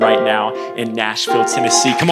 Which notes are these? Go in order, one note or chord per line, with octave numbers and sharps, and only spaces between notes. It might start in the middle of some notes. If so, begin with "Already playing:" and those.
G4 A#4 C5 E5
F4
F4 G4 A#4
E4 F5
F4 G#5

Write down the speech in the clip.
right now in Nashville, Tennessee? Come